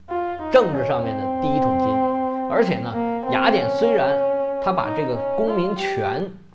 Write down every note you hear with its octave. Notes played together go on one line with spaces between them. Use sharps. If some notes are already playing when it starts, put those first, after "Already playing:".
F4
D#4
C#4
C4
A#3
C4
C#4
D#4
C#4
F4
G4